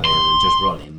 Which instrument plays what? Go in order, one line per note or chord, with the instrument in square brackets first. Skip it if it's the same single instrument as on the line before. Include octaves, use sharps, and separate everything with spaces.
[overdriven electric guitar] C6